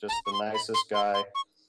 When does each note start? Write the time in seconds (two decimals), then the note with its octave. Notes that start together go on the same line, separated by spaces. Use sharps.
0.09 A5
0.13 A#5
0.26 C#6
0.33 C6
0.54 B5
0.74 C6
0.94 C6
1.14 C6
1.35 C#6